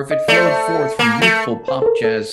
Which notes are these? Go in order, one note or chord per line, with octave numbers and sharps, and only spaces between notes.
D#5
A3 D5
C5
D5
A#3
A3
C5
A4
A#4
A4